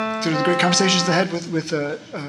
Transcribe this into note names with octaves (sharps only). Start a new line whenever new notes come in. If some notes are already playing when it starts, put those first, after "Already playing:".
Already playing: A3
C4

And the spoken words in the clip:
through the great conversations I had with, with uh,